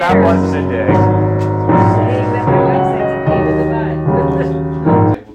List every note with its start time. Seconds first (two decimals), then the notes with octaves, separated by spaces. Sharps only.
0.09 F#1 F#2 C#3 F#3 A#4
0.88 G#1 G#2 F#3
1.68 A#1 G#2 F#3
2.47 C#2 C#3 F#3 C#5
2.74 F#5
2.99 D#5
3.26 D#2 D#3 F#3 D#5
4.06 D#2 C#3 F#3
4.85 A#1 G#2 D#3 A#4